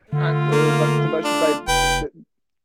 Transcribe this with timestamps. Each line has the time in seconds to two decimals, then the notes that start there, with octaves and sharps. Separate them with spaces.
0.13 D3 A3 F4
0.52 A#3
1.25 D4
1.68 F1 B4 G5